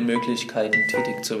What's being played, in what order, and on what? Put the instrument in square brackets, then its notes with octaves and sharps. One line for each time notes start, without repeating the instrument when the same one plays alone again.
[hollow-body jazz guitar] B5
[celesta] B6
[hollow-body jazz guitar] B4 G5 A#5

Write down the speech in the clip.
Möglichkeiten, tätig zu